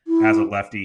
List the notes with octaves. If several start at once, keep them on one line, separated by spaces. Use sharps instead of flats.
E4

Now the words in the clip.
as a lefty.